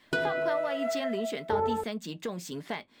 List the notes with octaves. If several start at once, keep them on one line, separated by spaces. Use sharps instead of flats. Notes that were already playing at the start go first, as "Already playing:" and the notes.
B4 E5
A4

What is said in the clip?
放宽外衣间遴选到第三级重刑犯。